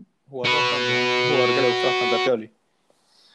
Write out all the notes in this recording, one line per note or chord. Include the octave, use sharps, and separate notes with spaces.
F#4 B4